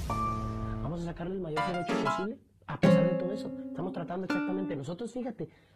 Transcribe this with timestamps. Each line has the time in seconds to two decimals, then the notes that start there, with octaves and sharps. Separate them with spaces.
0.10 A2 D6
1.56 D2 D5 F5 B5
1.74 F5
1.88 G3 A#3 C#4 E4 G#4 A4
2.05 E5 G#5 B5 C6 E6 F6
2.83 E3 F3 G3 C4 C#4 C#5
4.30 D4 F6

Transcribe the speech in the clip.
Vamos a sacarle el mayor provecho posible a pesar de todo eso. Estamos tratando exactamente. Nosotros, fíjate,